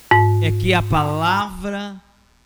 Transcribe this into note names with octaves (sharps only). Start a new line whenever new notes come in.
G#2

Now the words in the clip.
é que a palavra